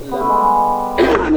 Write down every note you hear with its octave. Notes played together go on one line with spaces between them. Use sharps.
B3
A3
G#3
G3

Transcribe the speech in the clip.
وسلم عن